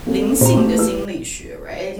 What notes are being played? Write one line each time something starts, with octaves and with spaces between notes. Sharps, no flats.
A#3 C4 A4
A#2 C4 F#4 C5 A#5
A3 A#3 G4
E4 B4 E6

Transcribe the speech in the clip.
灵性的心理学，right？